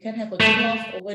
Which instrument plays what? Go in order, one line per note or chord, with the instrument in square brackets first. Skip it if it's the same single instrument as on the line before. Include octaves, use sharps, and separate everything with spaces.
[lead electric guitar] A3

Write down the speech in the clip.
can have a cloth over